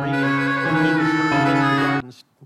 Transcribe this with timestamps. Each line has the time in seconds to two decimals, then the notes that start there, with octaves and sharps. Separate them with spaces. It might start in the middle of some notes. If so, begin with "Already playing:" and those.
Already playing: C#3
0.12 B4
0.23 C#5
0.38 B4
0.47 C#5
0.57 B4
0.65 D#3 E3 C#5
0.75 B4
1.00 A4
1.32 C#3
1.45 B4
1.54 A4
1.62 G#4
1.78 F#4